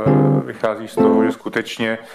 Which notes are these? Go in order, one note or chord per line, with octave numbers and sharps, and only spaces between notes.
D3 G3 C4 F4 G#4
A3 C4 F4 A4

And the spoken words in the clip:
vychází z toho, že skutečně